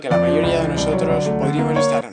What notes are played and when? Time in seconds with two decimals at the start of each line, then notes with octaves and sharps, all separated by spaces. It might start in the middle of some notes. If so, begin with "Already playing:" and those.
0.10 F2 D5
0.27 F3
0.43 C#2
0.59 E3
0.76 C2 D5
0.93 F#3 C#5
1.09 D3 D5
1.26 A3
1.43 D3
1.58 A#3
1.76 C#5